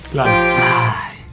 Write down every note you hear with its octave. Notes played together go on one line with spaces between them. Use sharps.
F3 F4 G4 G5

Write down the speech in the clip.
Claro. Ay,